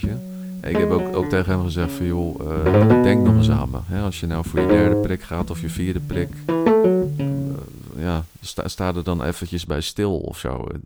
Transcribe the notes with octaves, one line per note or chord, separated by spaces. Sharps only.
F#3
F#3
G#3
F#3
D3
D3
C#3
E2
F#2
G#2
A2
B2
A2
E2
E2
F#2
E2
F#2
G#2
E3
E3
D3
C#3
D3
E3
A3
F#3
D3
C#3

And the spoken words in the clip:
je. Ik heb ook, ook tegen hem gezegd van, joh, uh, denk nog eens aan me. Hè? Als je nou voor je derde prik gaat of je vierde prik... ja, sta, er dan eventjes bij stil of zo.